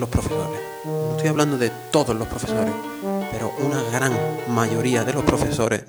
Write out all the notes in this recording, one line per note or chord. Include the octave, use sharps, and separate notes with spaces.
A4 C5
D#3 A#4 D5
G4 A#4
D#3
D#4 G4
F#4 A4
D#4 G4
D4 F#4
A3 D4 F#4
A#3 D4
A#3 D4
G3
F#4 A4
G4 A#4
D3 A4 C5
A#4 D5
A4 C5
D#3 F#4 A4
F#4 A4
D#3 F#4 A4
D4 F#4
D3 C4 D#4